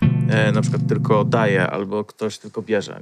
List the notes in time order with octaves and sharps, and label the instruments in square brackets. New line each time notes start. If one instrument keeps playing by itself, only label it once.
[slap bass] B2 D3 F3 A3